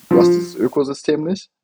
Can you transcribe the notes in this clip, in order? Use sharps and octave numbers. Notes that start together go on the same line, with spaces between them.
F3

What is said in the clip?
Du hast dieses Ökosystem nicht.